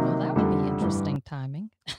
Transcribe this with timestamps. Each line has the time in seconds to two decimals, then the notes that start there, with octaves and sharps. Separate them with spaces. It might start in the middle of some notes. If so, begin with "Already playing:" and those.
Already playing: C3 D#3 F#3 A#3 D#4
0.36 F2 D3 G3
0.81 G2 E3 G3